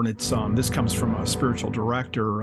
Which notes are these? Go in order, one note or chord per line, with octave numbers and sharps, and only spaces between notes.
A1 F2 A#2 D3 G3 B3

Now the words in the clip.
And it's um, this comes from a spiritual director.